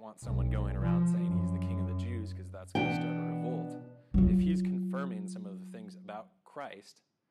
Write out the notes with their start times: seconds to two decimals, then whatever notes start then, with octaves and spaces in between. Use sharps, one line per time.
0.22 B1
0.83 F3
1.28 F#2
2.75 B2 E3 B3 D4 G5
4.14 F#3 F4